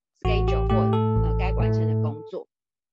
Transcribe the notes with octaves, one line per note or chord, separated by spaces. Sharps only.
A1 F#4
G4
A2 A3 G4
A4
A1
A2 A3